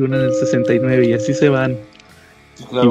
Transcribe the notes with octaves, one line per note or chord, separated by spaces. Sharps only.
D#4 C5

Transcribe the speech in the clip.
una en el 69 y así se van. Claro.